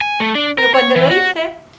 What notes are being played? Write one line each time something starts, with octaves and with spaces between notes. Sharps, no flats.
G#5
A3
D4
A#4
C#5
E3
F#4